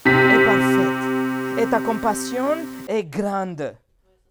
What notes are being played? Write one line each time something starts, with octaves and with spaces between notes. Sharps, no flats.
C3 B6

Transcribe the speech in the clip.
est parfait et ta compassion est grande.